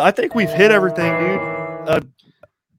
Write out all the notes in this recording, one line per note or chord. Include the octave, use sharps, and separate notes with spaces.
D#3 E5
E3 B4 C#5 E5 D6 C7